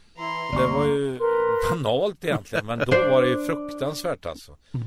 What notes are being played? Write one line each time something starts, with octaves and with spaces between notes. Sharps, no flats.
E3 E4 A#5 C6
G1 D2 A#3 D5 C#6
A#4 B4 C6
D4 C5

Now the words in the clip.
Och det var ju banalt egentligen men då var det ju fruktansvärt alltså.